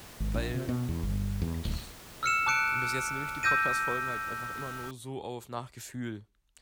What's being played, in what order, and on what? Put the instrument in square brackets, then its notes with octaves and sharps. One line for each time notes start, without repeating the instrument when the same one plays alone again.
[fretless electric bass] G#1
A#1
C3
B2
E2
G1
E2
D1
[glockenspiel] E6 F6 C#7 E7
A5 D6 F#6 C#7 D7
D6 E6 G6 A#6 D#7